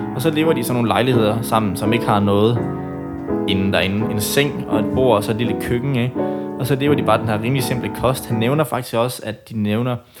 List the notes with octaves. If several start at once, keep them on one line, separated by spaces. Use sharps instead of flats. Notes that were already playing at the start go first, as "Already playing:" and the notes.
Already playing: B1 A2 G#3 C#4 G#4
G#2 F#3 B3 E4 A4
C#2 C#3 G#3 B3
D3 A3 E4 B4
E2 C#3 F#3
A2 G#3 B3 E4 G#4
D2 D3 G#3 B3
F#2 D3 G#3 D4
F#2 E3 B3 F#4
D3 G#3 D4 F#4 C#5
G#1 F#2 E3 A3
B1 B2 A3
B2 F#3 B3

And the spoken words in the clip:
Og så lever de i sådan nogle lejligheder sammen, som ikke har noget inden derinde. En seng og et bord og så et lille køkken, ikke? Og så lever de bare den her rimelig simple kost. Han nævner faktisk også, at de nævner,